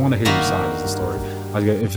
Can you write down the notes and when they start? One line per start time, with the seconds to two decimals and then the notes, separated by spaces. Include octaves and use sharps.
0.25 D#3 A#3 F#4 E5 A#5 B5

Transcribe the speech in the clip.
want to hear your side of the story. Like, if